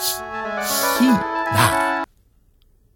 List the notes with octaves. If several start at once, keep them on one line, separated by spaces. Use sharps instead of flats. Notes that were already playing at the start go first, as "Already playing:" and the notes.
Already playing: F#4 E5 G#5
A3
A5
G#3 E5 G#5
D5 F#5
C#4 C#5 E5
B4 D5
E4 A4
G#4 B4
E4 A4
A5
E4 E5 G#5
C#4 F#5 A5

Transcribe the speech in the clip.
China.